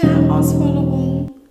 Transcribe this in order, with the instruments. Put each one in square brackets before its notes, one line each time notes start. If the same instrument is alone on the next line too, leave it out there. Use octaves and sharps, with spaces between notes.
[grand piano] E1 [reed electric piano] F#3 C#4 D#4